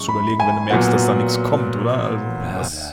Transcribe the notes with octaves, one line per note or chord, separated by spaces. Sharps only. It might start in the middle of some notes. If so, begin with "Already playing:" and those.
Already playing: F#2 E3 G#3 C#6
B5
G#5
A#2 F#3 B3 F#5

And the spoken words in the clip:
zu überlegen, wenn du merkst, dass da nichts kommt, oder? Also, Ja, das,